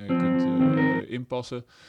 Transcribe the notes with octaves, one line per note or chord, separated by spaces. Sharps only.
F3 C4
F3
D#3 C4
A#4